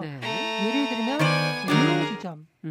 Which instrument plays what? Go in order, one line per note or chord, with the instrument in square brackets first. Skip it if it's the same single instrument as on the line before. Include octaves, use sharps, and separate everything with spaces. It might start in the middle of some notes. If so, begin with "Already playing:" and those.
[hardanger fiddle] A3 A#5
[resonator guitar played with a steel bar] D#3 C5 D5 [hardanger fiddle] B3 G#5
[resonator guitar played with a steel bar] D#3 F#3 D4 [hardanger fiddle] G#4 A#4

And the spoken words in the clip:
네. 예를 들면 뭐 유흥주점, 음.